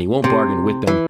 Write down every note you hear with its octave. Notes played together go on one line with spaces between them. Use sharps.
C3
E3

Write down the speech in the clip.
he won't bargain with them